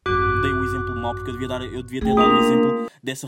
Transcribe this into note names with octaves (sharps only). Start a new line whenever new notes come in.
G#1 F#2 F#4 D6 F#6
A3 C#4 G#4 G5
A#3 D4 F4 A#4 D#6 F7